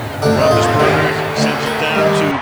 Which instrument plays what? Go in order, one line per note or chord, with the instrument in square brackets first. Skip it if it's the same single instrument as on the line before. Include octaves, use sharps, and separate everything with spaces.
[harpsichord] D2 D3 D4
D#4
F4
D#2 D3
D2 D3
A#4
G2 D#3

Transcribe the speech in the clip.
Roethlisberger sends it down to